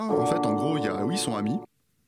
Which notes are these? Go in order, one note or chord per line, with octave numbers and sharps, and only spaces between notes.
A#2 D3 F#3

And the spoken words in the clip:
en fait, en gros, il y a oui, ils sont amis.